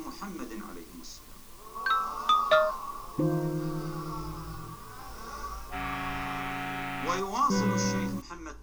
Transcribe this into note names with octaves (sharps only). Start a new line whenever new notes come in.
E6 G6
D#6
D#5 D#6 F6
D#3 E3 D#4 F4 C5
C3 F#3 C#4 F#5
A#2 F#3 G3 C#4 D#4 B4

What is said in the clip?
محمد عليهم السلام. ويواصل الشيخ محمد